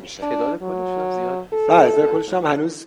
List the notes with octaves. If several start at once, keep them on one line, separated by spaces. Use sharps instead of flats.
D4
F#3
A4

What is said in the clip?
میشه. تعداد کلشون هم زیاد نیست. بله تعداد کلشون هم هنوز